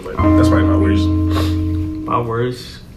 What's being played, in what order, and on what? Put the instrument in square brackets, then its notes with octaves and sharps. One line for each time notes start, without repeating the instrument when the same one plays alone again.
[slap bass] F2 [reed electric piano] D#4 C6